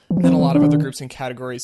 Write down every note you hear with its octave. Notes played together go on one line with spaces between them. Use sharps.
E3
F3
C4
E3
D4
D#3